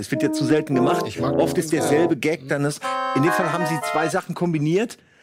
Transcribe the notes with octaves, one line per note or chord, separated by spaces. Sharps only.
D#4
E3 G3 A3 F4
E2 C#3
A2 C3 F3 A3 B3 E4
C4 C#5 G6
D#4 F#4 C5 D#5 G#5
F4 E5 A5
B3 A#5
A4 D#5 F5 C6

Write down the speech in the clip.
Es wird ja zu selten gemacht. Ich mag Oft ist derselbe Gag dann ist. In dem Fall haben sie zwei Sachen kombiniert